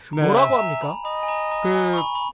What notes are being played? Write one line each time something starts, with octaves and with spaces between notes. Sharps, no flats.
A#5
E5 G#5
A#5
B5
D#5 B5
G#5
A#5
A#5
G#5
C#6
B5
B5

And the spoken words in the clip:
네. 뭐라고 합니까? 그